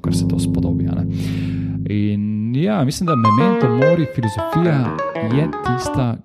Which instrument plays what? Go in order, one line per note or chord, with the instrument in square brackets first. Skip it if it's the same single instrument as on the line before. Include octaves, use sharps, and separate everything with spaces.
[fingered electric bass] G#1 F2
[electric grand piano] D#6
C6
A#3
G#4
C5
[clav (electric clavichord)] A5
E4
G#4
A2
D#2
C#5
E3
D2
G#4
F#4
D4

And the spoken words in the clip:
ker se to spodobi. In ja, mislim, da memento mori filozofija je tista,